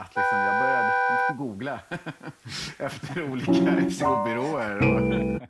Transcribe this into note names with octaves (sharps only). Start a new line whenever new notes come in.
B4 G5
F3 F#3 C#4 E4
D5 F#5 A#5 C6
C2 A3 B4 D7 D#7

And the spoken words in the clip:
Att liksom jag började googla efter olika SEO-byråer och